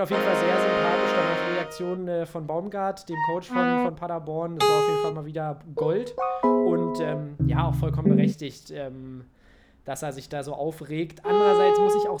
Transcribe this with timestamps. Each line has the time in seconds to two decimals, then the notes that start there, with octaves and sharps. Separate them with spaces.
0.12 F#3 G#3 C4 D#4 F4 A#4 D#5
3.13 A#5
3.51 B3
4.61 G#4
5.77 A#4 B4
6.18 C5 F#5 C#6 D#6
6.43 B3 G#4 C5 E5 B5
7.40 C#2 C3 D#3
8.05 D3 G3 A3 B3
11.26 G#4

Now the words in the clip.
auf jeden Fall sehr sympathisch danach die Reaktion äh, von Baumgart, dem Coach von, von Paderborn. Das war auf jeden Fall mal wieder Gold. Und ähm, ja, auch vollkommen berechtigt, ähm, dass er sich da so aufregt. Andererseits muss ich auch